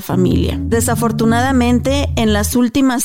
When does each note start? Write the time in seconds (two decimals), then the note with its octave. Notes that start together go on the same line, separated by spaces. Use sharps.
0.12 B2 C#4
0.31 E2 D4
0.51 E2 C#4
0.71 G2 B3
0.90 D3
0.97 A3
1.10 D3
1.23 C#4
1.30 G2
1.49 E2 B3
1.70 C#3
1.88 E2
2.09 C#3
2.29 E2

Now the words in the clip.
familia. Desafortunadamente, en las últimas